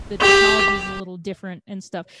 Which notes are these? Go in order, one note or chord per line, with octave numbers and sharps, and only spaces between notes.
G4